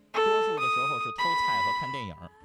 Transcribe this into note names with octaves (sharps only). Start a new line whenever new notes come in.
A4
D#6
B5